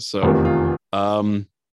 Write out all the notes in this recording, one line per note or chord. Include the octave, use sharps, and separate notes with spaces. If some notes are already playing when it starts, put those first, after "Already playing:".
F1 E2 C3 D#3 F4
F4